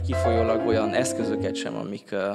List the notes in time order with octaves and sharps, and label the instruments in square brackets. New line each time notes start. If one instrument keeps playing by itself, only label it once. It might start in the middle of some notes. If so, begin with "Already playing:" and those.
Already playing: [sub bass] F2
[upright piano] C5 E5
C#5 F5
C5 E5
E4 G4
C#4 F4
[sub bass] G2 [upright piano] E4
[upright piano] F4
C4 E4
A#3 C#4